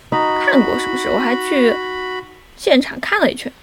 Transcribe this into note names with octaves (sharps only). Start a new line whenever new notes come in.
D#4 F#4 B5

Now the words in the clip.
看过，是不是？我还去现场看了一圈。